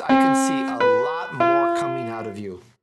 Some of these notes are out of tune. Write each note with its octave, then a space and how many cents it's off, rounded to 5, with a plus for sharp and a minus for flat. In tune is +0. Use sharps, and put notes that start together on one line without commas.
C4 +40
B4 +0
F4 -35